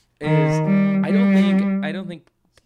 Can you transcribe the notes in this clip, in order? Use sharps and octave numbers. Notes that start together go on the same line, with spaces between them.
D#3
G3
G3